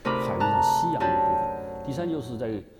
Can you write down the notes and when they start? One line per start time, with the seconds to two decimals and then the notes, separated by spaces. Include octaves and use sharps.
0.05 D2 C3 D#4 A#4 B5 D6
0.40 A5 A#5 F#6
1.00 F#2 D4 G4 A5 G6